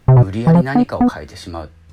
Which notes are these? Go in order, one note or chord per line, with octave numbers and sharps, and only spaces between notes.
C3
B2
E3
F3
B3
B3